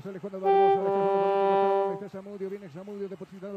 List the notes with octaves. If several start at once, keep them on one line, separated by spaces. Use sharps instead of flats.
G4
G3